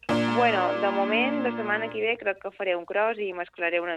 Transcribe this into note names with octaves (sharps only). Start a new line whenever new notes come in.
A#2 D4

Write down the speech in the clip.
Bueno, de moment, la setmana que ve crec que faré un cross i mesclaré una